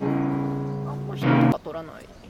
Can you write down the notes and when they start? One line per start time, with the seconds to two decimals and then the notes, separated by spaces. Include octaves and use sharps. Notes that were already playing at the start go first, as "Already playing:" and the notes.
Already playing: C#3 G3 C#4 G#4
1.22 C3 D#3 A#3 C#4